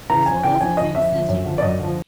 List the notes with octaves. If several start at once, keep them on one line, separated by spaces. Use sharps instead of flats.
C#3 E3 A#5
F2 G#5
C#3 E3 G5
F2 G#5
D3 F3 D#5
F2 E5
D3 F3
F#2
D3 F3
D5
F#2 D#5
D3 F3